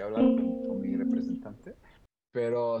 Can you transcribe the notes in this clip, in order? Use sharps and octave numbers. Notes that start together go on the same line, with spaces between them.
A#3 C4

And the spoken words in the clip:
hablar con, con mi representante. Pero